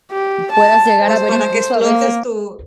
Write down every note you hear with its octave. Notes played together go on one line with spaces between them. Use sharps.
G4
A5
C5
A#3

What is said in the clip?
puedas llegar a Pues ver para que explotes veces, tu,